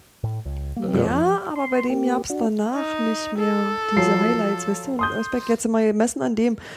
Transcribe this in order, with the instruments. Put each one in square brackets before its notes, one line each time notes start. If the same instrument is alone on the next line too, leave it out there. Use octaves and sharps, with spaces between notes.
[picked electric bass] A2
C#2
A#3
C4
F3
[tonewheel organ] C6
A#3 G4
D4 F#4
[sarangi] D#4
A4
[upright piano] F3 F#3 C7
C6 D#6 G6